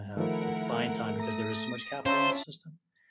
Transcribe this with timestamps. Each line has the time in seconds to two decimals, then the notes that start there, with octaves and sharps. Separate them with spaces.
0.17 D#3 F3 A3 E4 A#4 F#5
1.20 A#5 D#6 A#6
2.06 C#4 D4 F4 C5 E5 F5 A#5 E6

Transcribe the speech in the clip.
to have a fine time because there is so much capital in the system.